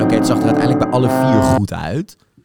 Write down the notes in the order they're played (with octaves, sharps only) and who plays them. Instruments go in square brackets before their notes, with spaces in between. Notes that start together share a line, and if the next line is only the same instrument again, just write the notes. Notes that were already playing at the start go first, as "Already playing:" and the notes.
Already playing: [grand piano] A1 A2 F#3 C4 D#4
[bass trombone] D3
C3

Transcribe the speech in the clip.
Oké, het zag er uiteindelijk bij alle vier goed uit.